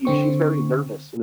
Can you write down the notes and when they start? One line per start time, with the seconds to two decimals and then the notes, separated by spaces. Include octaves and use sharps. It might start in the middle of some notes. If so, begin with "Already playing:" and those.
0.05 D3 C4 C#6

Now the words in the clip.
you. She's very nervous, and